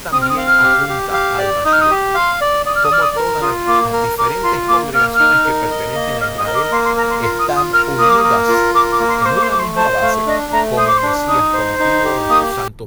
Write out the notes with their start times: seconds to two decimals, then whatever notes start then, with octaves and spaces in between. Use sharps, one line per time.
0.12 C4 D#6
0.21 F6
0.29 D#6
0.37 F5
0.46 F6
0.63 G4
0.89 G4
1.13 F5
1.38 D5
1.64 D#4 D#6
1.72 F6
1.81 D#6
1.90 G4
2.14 F5 C6
2.41 D5
2.65 D5 D#6
2.75 F6
2.84 D#6
2.91 D5 F6
3.02 D#6
3.16 A#4
3.42 F4 D#6
3.67 A#3 D6
3.93 A#4
4.18 A#4 D6
4.43 F4 C6
4.68 A#3 D6
4.94 A#3 F6
5.14 F6
5.20 D#4
5.45 A#4
5.71 D#5
5.95 A#3
6.21 D#5 F6
6.38 D#6
6.46 A#4
6.54 D6
6.72 A#3 C6
6.84 C6
6.96 A#4 A#5
7.10 C6
7.22 F4 C6
7.39 D#6
7.47 F4
7.56 D#6
7.73 A#4 F6
7.98 A#3 D#6
8.09 D6
8.18 D#6
8.24 A#4
8.49 F4
8.74 A#4 D6
8.91 D6
9.00 A#3
9.08 C6
9.21 D6
9.25 C5 C6
9.35 D6
9.42 C6
9.50 A3 D6
9.59 C6
9.76 C5 A5
10.01 A3 F5
10.26 D4 D#5
10.52 A3 A#5
10.77 C5 D#6
10.87 D6
10.97 C6
11.03 D4 D6
11.28 D#4 D#6
11.53 C5
11.79 D#4
12.05 G4
12.29 A#3 D#6